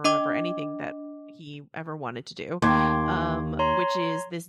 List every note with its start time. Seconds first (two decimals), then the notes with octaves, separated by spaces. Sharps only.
0.04 D4 D#5 D6
2.62 D#2 C6 D6 G#6
3.59 C#5 A#5 C6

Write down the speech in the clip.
remember anything that he ever wanted to do, um, which is this